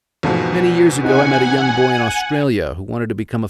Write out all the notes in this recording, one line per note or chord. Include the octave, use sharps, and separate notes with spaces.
E2 G#2 B2 F3 A3
C3 D#4 F#5 G#5